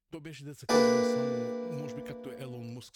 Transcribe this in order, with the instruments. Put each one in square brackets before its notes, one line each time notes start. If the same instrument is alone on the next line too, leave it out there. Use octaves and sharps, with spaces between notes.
[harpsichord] A#3 D4 E4 G4 A4 B4